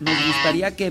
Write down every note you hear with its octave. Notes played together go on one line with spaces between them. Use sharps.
E2
D3
C#3